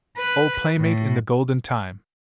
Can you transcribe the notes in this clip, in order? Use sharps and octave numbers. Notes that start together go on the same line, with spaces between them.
B4
A2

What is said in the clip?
O playmate in the golden time!